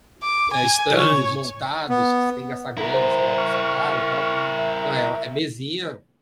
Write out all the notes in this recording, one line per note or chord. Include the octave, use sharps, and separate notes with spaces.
D6
G#5
C#5
B3
E4 A#4 A#5
C5
C#6 F6
E5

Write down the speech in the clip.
é Stands. montados, que você tem que gastar grana, sei lá, custar caro e tal. Não, é, uma- é mesinha